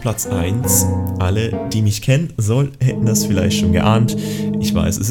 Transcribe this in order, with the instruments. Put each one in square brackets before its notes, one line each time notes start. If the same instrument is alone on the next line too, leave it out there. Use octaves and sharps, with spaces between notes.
[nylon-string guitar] F#2 B3
F#2 A#2 B3 C5
A3 A#3 C#4
[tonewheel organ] A2 D#3 A3 [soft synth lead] G#3